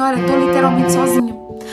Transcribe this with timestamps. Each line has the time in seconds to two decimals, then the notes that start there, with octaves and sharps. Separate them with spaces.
0.16 F3
0.78 F3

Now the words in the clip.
olha, eu tô literalmente sozinho.